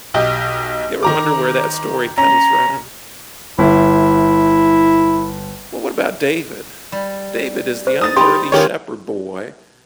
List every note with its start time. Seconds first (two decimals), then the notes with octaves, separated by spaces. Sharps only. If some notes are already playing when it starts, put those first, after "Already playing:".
0.14 B1 G4 D#5
1.03 D#3 A#5 D6
2.18 C#4 A#5
3.59 G1 E4
6.92 G3
7.87 C5
8.01 D#4 D#6 A6
8.16 D#4 G4 G5 B5 C6
8.52 D#3 C#4 F4 G4 C#5